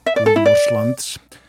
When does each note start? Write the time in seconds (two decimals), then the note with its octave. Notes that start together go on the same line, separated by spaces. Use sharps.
0.06 E5
0.16 D5
0.26 A4
0.36 E4
0.46 D5